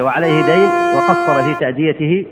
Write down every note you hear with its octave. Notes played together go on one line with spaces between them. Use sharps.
F#4
F4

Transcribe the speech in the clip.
وعليه دين وقصر في تأديته